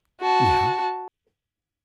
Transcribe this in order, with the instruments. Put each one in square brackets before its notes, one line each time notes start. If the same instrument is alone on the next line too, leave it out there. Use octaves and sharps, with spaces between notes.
[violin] F#4 A5